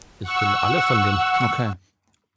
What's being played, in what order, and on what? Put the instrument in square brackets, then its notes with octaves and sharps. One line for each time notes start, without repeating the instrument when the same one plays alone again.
[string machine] F#5 C#6 E6